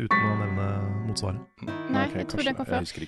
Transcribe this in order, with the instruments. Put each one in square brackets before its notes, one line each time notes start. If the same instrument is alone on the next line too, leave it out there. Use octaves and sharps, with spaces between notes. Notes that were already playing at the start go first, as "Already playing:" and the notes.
[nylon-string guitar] C3 F#3 G#3 [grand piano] C#6 A6 B6
[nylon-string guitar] D#3 D#4 E4